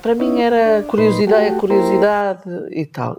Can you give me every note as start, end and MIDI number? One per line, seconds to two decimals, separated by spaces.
0.20 0.40 61
0.20 0.40 63
0.20 0.40 64
0.51 0.61 58
0.66 0.91 62
0.98 1.20 46
0.98 1.20 63
0.98 1.20 71
0.98 1.20 84
1.27 1.60 57
1.27 1.60 66
1.27 1.60 67
1.70 2.02 58
1.70 2.02 64
1.70 2.02 67
1.70 2.02 70
1.70 2.02 72